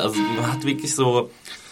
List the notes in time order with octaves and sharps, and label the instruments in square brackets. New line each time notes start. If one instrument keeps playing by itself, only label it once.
[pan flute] D#4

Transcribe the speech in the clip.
Also man hat wirklich so,